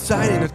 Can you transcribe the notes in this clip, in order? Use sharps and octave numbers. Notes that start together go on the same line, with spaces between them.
A#2 C#3 F3 G#3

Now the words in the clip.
zijn in het